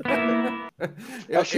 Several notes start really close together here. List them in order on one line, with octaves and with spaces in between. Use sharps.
B3 E4 A#3